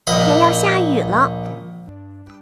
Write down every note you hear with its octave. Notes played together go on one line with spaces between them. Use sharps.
A#1 D#5 B5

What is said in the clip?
天要下雨了。